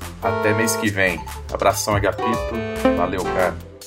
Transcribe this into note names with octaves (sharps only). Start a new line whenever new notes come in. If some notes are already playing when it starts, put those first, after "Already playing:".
A3 A#4
F#4 G4 B4
G#4 D5
A3
C4
F3 F#3 A3 G4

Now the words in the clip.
Até mês que vem. Abração, Agapito. Valeu, cara.